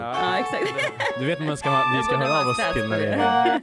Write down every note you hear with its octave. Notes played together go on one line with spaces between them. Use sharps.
A4 C5 F#5 G#5 C#6
C#5
A5 D6
D#6
C#5
A#3 F#5